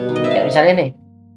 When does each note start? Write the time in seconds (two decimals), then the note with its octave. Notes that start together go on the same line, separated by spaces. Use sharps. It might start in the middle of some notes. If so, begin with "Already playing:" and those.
Already playing: B2 G3 B3
0.09 D#3
0.16 D#5
0.24 C4 E5
0.31 F5